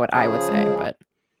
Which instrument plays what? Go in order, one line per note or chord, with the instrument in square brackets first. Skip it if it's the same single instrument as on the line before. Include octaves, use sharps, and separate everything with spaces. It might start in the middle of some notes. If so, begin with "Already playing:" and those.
[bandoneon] C#3 F3 G#4
[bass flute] G#3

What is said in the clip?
what I would say, but